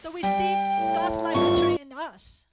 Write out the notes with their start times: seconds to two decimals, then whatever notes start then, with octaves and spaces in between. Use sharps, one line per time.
0.23 G3 G5 B6
0.79 A2
1.34 G#1 G2 F4 C#6